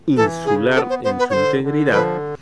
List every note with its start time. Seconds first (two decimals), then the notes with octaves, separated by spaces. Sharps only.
0.16 E3 A4
0.46 C#3 G#4
0.75 B3 A4
0.90 C5
1.04 B3 C5
1.19 B4
1.30 C#5
1.33 D3 C5
1.64 D3
1.92 F3 B4